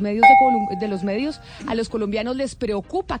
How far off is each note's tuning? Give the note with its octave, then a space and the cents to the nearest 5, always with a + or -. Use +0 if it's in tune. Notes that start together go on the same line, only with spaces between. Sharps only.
G5 +15